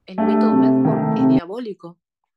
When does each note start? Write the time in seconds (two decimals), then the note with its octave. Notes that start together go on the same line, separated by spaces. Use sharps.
0.18 A3 D4 G4
0.51 C3
0.85 D#3 A3
1.17 C3